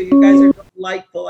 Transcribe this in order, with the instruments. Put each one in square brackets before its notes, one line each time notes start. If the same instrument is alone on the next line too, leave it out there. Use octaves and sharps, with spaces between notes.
[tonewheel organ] C#4